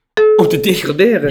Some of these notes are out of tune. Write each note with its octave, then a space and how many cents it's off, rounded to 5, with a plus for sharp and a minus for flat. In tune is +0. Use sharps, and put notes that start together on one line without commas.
A4 -40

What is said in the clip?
op te degraderen.